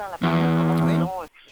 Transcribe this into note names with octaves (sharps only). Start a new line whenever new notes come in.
E2